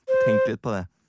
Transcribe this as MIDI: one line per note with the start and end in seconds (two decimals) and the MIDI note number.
0.09 0.45 72